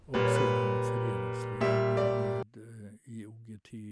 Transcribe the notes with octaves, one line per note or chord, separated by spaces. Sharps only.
A#2 G3 B4
C#5
B4
A#2 G3 E5
D5